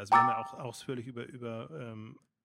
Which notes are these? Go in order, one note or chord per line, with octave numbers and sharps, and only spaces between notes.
G5 A#5 D6 E6 A6